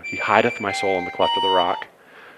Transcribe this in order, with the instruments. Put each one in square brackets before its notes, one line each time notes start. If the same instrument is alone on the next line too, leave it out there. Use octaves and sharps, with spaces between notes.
[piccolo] D7
[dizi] G5 [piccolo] C7
[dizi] A#5 [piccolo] F#7
[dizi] A5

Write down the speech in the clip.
He hideth my soul in the cleft of the rock.